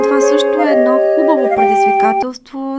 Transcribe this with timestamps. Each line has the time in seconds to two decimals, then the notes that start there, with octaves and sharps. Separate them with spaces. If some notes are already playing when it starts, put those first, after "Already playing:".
Already playing: C#4 G#4 C5
0.20 C#5
0.58 F5
0.66 G4 C#5 D#5
1.35 C#5
1.43 D#5
1.50 F5
1.58 G5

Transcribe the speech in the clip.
това също е едно хубаво предизвикателство